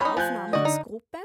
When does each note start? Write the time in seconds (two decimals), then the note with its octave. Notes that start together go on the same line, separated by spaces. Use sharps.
0.01 C#4 D#4 B5
0.17 F3 G#5 F#6 G6
0.53 D3 F#4 D5 D#5
0.65 D#4